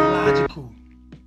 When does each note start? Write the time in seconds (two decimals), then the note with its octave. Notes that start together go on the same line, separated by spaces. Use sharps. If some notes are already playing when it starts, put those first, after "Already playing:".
Already playing: C#3 D#4
0.26 C#3